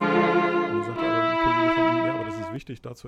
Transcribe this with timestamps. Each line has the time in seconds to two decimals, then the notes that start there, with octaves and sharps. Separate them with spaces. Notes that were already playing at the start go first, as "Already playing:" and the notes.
Already playing: D3 F3 G#3 F4
0.98 E4